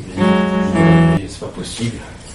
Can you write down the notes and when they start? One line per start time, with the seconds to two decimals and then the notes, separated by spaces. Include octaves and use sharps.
0.18 F#3 G#3
0.73 E3 F#3